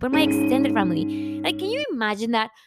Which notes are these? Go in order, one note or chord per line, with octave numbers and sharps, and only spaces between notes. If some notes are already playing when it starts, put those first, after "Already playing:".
G#2 C#4 D#7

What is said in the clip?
but my extended family. Like, can you imagine that?